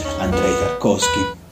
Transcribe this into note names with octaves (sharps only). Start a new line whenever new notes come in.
C#4
B3
B4